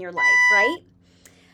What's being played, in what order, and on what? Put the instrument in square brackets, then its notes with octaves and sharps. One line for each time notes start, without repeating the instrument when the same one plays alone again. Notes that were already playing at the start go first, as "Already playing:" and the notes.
[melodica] B5